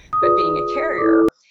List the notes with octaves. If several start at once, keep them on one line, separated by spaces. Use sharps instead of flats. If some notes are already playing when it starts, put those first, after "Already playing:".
D#6
F4 G#4 B4 D5
E4 A4 D5 D6